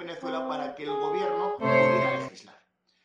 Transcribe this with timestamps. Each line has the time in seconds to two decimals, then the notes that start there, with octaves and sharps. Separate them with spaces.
0.22 C4
0.89 G#4
1.61 C3 A3 C5 C#5